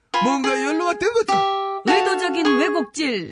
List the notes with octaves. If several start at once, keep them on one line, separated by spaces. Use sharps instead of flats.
F4 G#5 B5
G#4
G4 E5
F#4 A4 F5 A5
G#4 C#6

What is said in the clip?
뭔가 연로가 된 것처럼. 의도적인 왜곡질.